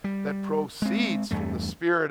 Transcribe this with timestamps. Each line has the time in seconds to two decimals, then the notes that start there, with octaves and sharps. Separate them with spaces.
0.04 G3
0.82 G#3 C4
1.31 E2 G2 A3